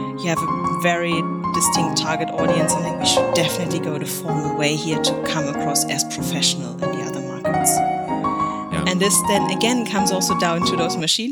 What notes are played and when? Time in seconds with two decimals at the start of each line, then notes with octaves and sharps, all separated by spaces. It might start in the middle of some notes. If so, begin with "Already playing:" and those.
Already playing: C#3 G#3 C4 C6
0.37 C#6
0.48 F3 C4 C6
0.64 C#6
1.12 F3 G#3 C#4 C#6
1.44 C6
1.54 C#6
1.64 A#5
1.75 C3 D#3 G#3 G#5
2.07 F5
2.38 C3 F3 G#3 C4 C#5
2.48 C5
2.60 D#5
2.69 A#5
2.85 A#5
3.01 A#2 G#3 C#4 F#5
3.17 C5
3.33 C5
3.49 A#4
3.64 C#3 F#3 C#4
4.28 D#3 A#3 C#4 G#4
4.44 G#4
4.91 D#3 A#3 C#4 A#4
5.07 C5
5.24 C#5
5.40 C#5
5.54 D#3 A#3 C#4 F5
6.18 C#3 F3 C4
6.81 C3 D#3 F#3 C#5
7.45 D#3 F#3 C#4 D#5
7.54 F#5
7.61 F5
7.77 F#5
8.08 D#3 G#3 C4 A#5
8.24 C#6
8.40 C#6
8.71 F3 G#3 C#4
9.03 C6
9.14 C6
9.24 A#5
9.35 D#3 F#3 C4 G#5
9.98 F3 A#3 C#4 G#5
10.29 C#6
10.62 C3 F#3 A#3 C#6
10.78 F#5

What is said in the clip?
You have a very distinct target audience. I think we should definitely go the formal way here to come across as professional in the other markets. Yeah. And this then again comes also down to those machine